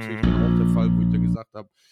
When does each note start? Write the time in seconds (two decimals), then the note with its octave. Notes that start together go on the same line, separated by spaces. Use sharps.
0.23 A#1